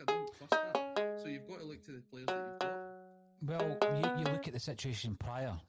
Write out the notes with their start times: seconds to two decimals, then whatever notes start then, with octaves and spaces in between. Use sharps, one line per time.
0.08 G#4
0.52 D#4
0.75 C#4
0.96 G#3
2.28 F#3
2.61 F#3
3.60 G#3
3.82 G#3
4.03 B3
4.26 C#4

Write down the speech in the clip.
I don't trust that. So you've got to look to the players that you've got. Well, you, you look at the situation prior.